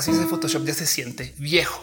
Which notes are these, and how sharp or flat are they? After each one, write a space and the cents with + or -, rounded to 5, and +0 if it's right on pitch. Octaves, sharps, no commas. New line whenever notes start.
E4 -25